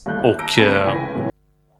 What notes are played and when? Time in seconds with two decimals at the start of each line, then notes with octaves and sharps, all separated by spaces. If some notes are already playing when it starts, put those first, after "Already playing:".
0.06 D#2 G3 A3 F#6 G6
0.20 E4
0.39 A5 A#5 E6 G6 A#6 D7
0.58 C#3 A3 C4 G#5 B5 B6
0.84 C#2 E3 G5 G#5 B5 A#6
1.15 A2 E3 F#3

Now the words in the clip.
och eh,